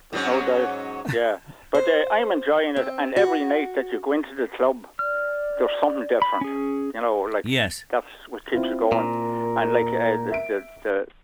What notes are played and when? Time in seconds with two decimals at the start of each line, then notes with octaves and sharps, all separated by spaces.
0.13 G#2 F#3 C#4
1.75 C5
2.76 C4
3.16 F#4
4.99 D5 F6
6.22 B5
6.41 C#4 G#4
8.53 C4 E4 F4
8.92 A#2 A#4
10.30 E5 D7